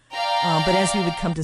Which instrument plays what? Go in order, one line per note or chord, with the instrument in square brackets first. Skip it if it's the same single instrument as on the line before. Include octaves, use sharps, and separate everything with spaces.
[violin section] D5 F5 G5 A#5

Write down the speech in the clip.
um, but as we would come to